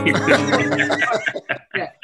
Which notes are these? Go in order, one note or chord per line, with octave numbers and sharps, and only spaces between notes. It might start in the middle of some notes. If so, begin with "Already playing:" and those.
Already playing: G#2 G#3 C#4
C#3 G#3 B3 D4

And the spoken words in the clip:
yeah.